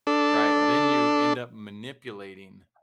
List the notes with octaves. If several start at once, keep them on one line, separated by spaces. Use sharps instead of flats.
D4 A4